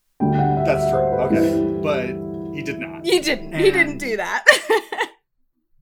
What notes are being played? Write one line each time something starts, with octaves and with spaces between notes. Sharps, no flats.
D2 D3 G3 G5
F#5
E5
E5
C5
B4
G2 E3 G3 E4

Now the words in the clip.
That's true. Okay, but he did not. he didn't. he didn't do that.